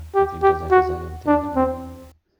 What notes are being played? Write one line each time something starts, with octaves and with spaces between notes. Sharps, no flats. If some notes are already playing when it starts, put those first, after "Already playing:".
G4
G4
F#4
D4
C4